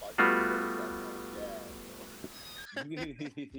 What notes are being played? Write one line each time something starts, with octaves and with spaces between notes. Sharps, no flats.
G3 A3 B3 F4 F#4